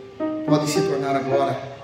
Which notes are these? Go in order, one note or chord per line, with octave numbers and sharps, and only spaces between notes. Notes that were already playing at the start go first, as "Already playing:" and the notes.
Already playing: G4
D#4
D4
G4
F4